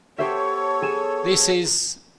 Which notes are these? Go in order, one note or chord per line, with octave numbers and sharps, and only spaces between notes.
B3 G4 A4 C5 C#5 E5 C#6
G#4 G#5 E7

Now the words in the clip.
this is